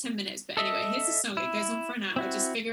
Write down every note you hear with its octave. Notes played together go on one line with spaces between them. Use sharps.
A4 D#5 E5
E4
C4 E4 F#4